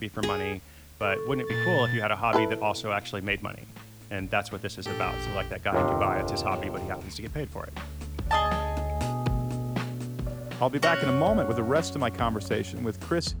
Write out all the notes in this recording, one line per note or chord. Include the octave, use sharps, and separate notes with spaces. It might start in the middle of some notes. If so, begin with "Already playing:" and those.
G#4
A4 C#6
A#2 A6
E4 A4 B4
A#1 G#2 G4 A4 D#6
A1
G1 D#2 C3
G#4 D#5 A5
C#4 F#4 C#5